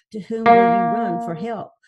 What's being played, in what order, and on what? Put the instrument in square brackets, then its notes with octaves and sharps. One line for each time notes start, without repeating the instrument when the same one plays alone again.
[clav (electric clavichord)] A#3